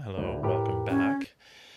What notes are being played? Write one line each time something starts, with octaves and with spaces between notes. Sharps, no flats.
D2 A2
A2 G4 A#4 B4
C#4